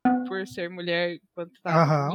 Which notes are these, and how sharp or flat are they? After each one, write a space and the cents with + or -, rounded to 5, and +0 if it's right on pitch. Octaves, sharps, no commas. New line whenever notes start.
B3 +35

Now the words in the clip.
por ser mulher enquanto tava Aham.